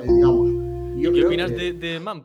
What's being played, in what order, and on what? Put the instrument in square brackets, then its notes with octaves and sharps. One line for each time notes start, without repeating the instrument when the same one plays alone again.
[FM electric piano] B1 F4